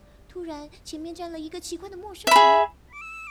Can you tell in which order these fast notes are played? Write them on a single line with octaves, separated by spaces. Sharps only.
E5 B5 G#4